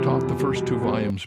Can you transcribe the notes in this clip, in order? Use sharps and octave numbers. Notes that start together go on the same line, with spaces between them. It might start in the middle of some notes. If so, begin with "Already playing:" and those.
Already playing: C3 E3 G3
F2
E2
G3
B2
E2
B3
G3 C4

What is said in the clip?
taught the first two volumes